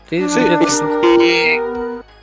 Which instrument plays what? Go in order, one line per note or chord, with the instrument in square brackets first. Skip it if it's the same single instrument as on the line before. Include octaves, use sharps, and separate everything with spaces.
[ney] D4
[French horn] G4 [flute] A#4
[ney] B3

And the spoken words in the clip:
Sí, Sí, sí, sí, sí, sí. Este.